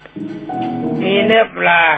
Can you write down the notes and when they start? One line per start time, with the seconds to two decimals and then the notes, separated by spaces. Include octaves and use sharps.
0.16 E3 G#3 D#4
0.49 B2 G#3 C#4 E4 F#5
0.82 D#3 A#3 E4
1.16 A#2 F#3 E5